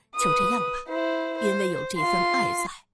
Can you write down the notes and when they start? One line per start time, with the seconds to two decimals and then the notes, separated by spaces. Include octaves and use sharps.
0.15 B4 D#6
0.89 E4 C5
1.38 C5
1.97 F4 C6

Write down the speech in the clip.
就这样吧。因为有这份爱在，